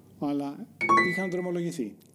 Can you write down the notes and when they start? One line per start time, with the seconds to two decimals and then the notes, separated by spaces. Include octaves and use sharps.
0.81 C#7
0.89 C#6
0.97 B6